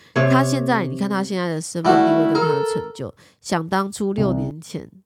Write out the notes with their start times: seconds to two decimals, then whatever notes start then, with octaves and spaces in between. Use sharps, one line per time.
0.16 C3 C#5
1.85 G3 A3 E4 F#4
2.35 A4 A#4
4.17 C2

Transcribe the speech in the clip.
他现在你看他现在的身份地位跟他的成就，想当初六年前，